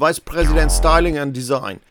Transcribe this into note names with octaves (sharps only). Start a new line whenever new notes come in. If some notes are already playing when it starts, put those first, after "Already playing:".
F1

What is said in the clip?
Vice President Styling and Design.